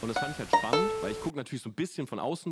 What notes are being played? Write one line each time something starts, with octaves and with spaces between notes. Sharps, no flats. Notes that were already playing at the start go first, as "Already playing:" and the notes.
F#5
A#5
A4